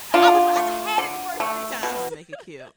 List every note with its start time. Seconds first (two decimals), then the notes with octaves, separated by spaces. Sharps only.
0.14 D3 D4 F4
0.56 A3
0.98 D3
1.40 A3
1.83 B2